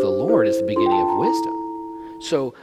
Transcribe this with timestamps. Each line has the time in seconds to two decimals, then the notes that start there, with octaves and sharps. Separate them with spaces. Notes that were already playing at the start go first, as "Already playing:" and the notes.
Already playing: D4 G4 C5 D6
0.28 E4 A4 C5
0.76 D4 F4 A4 C6
0.86 G5
0.92 A5
1.08 A#5
1.24 E4 A4 A#5